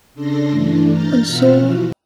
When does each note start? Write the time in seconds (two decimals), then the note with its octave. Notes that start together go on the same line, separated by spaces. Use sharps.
0.14 C#3 D4 A4 C6 A#6
0.50 G2 E3 A3 D4
0.90 A#5 F6 G6 A6
1.25 B2 B3 F4 E5 F#5 F6
1.59 E3 F3 F#4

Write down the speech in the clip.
Und so